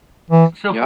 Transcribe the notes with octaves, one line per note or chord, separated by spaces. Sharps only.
E3